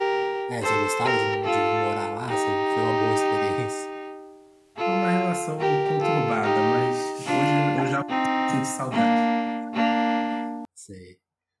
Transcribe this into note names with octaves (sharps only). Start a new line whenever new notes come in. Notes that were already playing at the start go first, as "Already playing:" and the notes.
Already playing: G4 A#4
A4 C5
G4 A#4
F4 A4
D#4 G4
F4 A4
G4 A#4
F4 A4
D#4 G4
D4 F4
C4 D#4
A#3 D4
A#3 D4